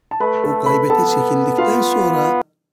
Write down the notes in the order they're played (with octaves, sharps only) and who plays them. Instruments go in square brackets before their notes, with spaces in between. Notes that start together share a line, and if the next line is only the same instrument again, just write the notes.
[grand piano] A5
[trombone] A3 [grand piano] B4 B5
[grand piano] A4 A5
B4 B5
[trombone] B3 [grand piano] A4 A5
[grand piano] F4 F5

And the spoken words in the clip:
O gaybete çekildikten sonra